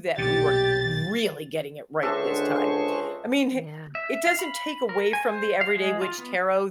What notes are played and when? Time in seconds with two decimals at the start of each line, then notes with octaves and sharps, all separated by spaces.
0.18 B1 A#2 G4 A6
2.03 C#2 D3 D4 G#4 C5 D#5 E5 C#6
3.95 E5
4.27 F5
4.39 B5
4.89 A#4
5.13 G#5
5.29 C5
5.61 F5
5.76 G#3
6.01 F4
6.18 B3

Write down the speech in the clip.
that we were really getting it right this time. I mean, yeah. it doesn't take away from the everyday witch tarot